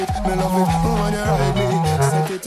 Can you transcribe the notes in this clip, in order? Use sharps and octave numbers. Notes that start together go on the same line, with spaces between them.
G#3
E3
F#3
E3
D#3
C#3
B2
E3
D#3
C#3
D#3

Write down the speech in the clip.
it, me love it, oh, when you ride me Set it